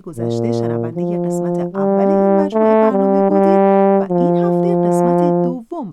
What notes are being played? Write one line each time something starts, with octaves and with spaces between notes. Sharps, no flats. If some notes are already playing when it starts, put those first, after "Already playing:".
A#2
F3
G3
A3
G3
G3
F3